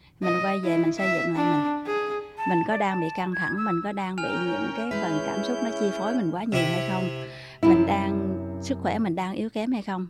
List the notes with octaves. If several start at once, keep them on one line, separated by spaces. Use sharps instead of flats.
D#5
E4
E5
D4
G#4
A5
D5
A5
G#6
E6
C#4 A#4 G5 G#5 F6 F7
G#3 C#4 E4 B4 G6
C3 E4
F#2 C3 E4